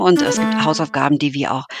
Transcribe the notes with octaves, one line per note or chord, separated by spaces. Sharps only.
D4
B4
A3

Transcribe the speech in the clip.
Und es gibt Hausaufgaben, die wir auch